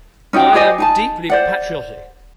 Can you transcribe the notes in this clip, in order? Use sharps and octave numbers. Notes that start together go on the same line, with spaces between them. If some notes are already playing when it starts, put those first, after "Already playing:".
C#4 D#4 F#4 G5
G4 C5 D#5 G#5
D#4 G#5 A5
C5 D5 F#5